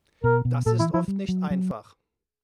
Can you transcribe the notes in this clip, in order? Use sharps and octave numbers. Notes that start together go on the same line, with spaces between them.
B2 A#4
B2
A#2 A4
E3 E4
F3 E4
G3
F#3
F#3